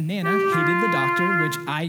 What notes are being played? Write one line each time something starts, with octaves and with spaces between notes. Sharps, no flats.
G4
F4